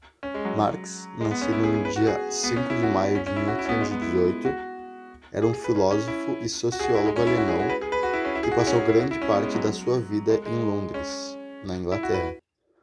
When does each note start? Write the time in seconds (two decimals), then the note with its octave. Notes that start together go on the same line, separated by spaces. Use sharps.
0.23 C#4
0.34 G#3
0.45 F#3
1.21 G#3
1.31 B3
1.41 C#4
1.52 E4
1.64 G#4
1.74 G#4
1.85 B4
1.96 F#4
2.07 G#4
2.44 B3
2.56 C#4
2.70 E4
2.83 F#4
3.15 C#4
3.26 C#4
3.36 E4
3.48 F#4
3.59 E4
3.65 C#4
3.69 B3
3.81 G#3
3.91 B3
4.02 E4
4.45 F#4
5.42 G#4
5.53 G#4
5.64 B4
5.76 C#4
5.91 C#4
6.08 E4
6.72 F#4
6.79 G#4
6.83 F#4
6.95 E4
7.05 G#3
7.16 C#4
7.27 E4
7.38 F#4
7.48 G#4
7.60 F#4
7.69 B4
7.81 G#4
7.92 B4
8.03 F#4
8.13 E4
8.25 C#4
8.35 E4
8.43 G#4
8.51 F#4
8.59 E4
8.67 C#4
8.78 C#4
8.89 E4
9.00 F#4
9.11 E4
9.22 C#4
9.32 B3
9.43 G#3
9.55 F#3
10.30 G#3
10.46 G#3
10.94 C#4
11.92 E4
12.03 F#4
12.14 B4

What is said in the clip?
Marx, nascido no dia 5 de maio de 1818, era um filósofo e sociólogo alemão que passou grande parte da sua vida em Londres, na Inglaterra.